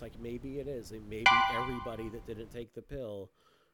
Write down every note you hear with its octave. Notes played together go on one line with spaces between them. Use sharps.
G5 B5 C6 D6 F#6